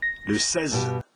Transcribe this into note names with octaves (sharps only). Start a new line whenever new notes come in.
A#6
G2 B2 G4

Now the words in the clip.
le 16